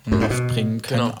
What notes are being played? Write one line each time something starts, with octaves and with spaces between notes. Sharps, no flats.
F#2
G#2
B2